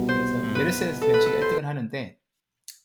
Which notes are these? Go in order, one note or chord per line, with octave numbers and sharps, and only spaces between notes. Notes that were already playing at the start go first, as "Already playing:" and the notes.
Already playing: C2 B2 B3
C5
B4
A4
B4
A4
C5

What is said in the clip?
그래서 음. 메르세데스 벤츠가 1등을 하는데